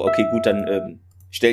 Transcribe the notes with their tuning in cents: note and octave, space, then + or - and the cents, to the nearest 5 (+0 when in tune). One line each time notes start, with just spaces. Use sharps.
E5 -5